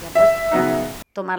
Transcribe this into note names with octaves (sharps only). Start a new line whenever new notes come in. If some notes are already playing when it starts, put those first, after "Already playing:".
E5
C#3 F#3 B3 D#4